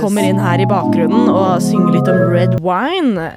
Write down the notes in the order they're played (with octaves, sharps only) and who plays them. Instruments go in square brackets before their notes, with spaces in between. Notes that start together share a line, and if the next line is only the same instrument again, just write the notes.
[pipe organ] B2 A3 D4
C#4
A2 G#3 B3 D4
D4 F#4
C#3 F3 G#3 B3
F4 G#4
B2 F#3 A3 A4 C#5